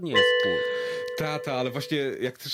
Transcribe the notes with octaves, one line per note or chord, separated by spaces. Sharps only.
A4 B4 C6 A6 B6 F#7